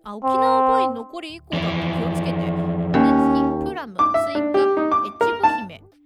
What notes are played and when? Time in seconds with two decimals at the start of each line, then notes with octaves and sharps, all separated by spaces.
0.24 C4
1.53 F2 E3
2.94 D#2 C#4
3.99 D6
4.14 E5
4.35 D4
4.54 G4
4.77 D#4
4.92 D6
5.21 A#4
5.44 A5